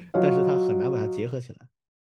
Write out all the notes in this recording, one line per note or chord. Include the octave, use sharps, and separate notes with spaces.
F#3 F4 F#4 C#5 D#5 F5